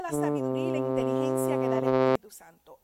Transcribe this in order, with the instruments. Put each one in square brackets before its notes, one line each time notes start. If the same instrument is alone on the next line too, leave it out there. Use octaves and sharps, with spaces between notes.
[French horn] D3
C3
C3